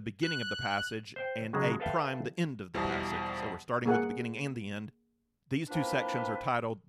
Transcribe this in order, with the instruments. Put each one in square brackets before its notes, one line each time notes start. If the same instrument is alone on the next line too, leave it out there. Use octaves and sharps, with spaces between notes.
[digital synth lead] F#6
[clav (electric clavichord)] C5 G5
C#3 F#3 G#3
A4 B4 E5 F5 G5
[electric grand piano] E2 B2 F3 G3 E4
[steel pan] A#3 G#4 F#5
[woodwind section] A#3 C4 D4 E4 F4 B4